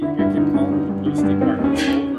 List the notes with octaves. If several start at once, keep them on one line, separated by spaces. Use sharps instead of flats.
D3 E4
G2 E4
D3 D#4
G2 C#4
D3 D#4
G2
D3
D4
G2
D#3 C4
D#2
C#4
D#3
C#4